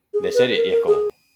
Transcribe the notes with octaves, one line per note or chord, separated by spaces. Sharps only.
G#4
B4
A#4
A#4
G#4